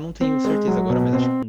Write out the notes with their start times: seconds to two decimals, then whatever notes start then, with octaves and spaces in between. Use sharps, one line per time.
0.21 C4
0.45 G#3
0.68 F#3
0.90 B2
1.13 C4